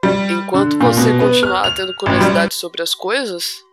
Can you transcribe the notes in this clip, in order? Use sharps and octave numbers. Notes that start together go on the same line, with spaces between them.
G3
D3
A#2
B2
B3
F6
F7
A1
G3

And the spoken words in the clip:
Enquanto você continuar tendo curiosidade sobre as coisas,